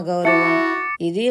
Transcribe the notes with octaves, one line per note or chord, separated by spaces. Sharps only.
E4 F#4 E5 A5 D6 A6 C#7